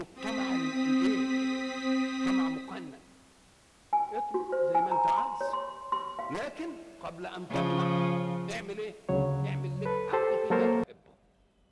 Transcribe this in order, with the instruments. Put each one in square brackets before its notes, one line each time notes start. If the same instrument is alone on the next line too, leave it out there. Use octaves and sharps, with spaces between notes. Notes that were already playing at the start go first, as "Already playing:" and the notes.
[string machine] C4 D#6 B6
[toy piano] G#5
F#4
C5
G#5
A#5
C6
C#5
C6
C6
F5
[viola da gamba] C#3 F3
[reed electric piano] D2 C#3 F#3 C#5
A4 B4
G4 A4 C5
F#3 A#3 A4 A#4 C5 C#5